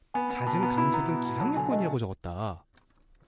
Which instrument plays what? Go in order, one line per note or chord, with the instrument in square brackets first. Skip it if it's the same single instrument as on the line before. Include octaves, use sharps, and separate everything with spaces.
[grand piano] B3 [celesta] G#5
[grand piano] B3
[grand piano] B2 [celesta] A5
[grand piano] B3 [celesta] A#5
[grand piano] E4 [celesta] B5
[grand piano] B3 [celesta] A#5
[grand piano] B2
B2
[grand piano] F#3 [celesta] A5
[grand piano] D3 [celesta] G#5
[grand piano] A3 [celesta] D#5